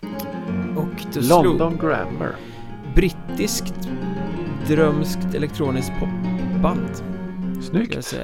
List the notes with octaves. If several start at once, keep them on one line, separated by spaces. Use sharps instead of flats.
G#3 D#4
C#4
G#3
C#4
F3 C4
F#2 A#3
F3
F3
G#3
A#2
C#3 C4
F#2
A#2 F4
A#4
A#2
F5
D#3 C#5
A#4
C3
G#4
A#2 F#4
A#2 F4
A#2 D#4
A#2
G#3
D#3
C#3
F2
F3 C4
C#3 A#3
F#3
F#3
C3 C4
G#3 D#4
F2 C#4
D#4
D#3
F4
G#2 D#4
G#2 C4
F#3 C#4
F#3 F4
F2
F2
G#2
G#2
F#2 F#4
C#3
F#3
A#2
F#3 D#4
G#2 C4
F#3 A#3
C3 A#3
F#2
F#2
F#3
F#3
C3 C4
C3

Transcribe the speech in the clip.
Och då slog London Grammar. brittiskt drömskt elektroniskt popband Snyggt.